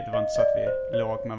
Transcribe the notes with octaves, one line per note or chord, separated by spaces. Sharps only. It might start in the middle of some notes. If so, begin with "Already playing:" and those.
Already playing: F5
D#5
D#5
D5
C5
C#5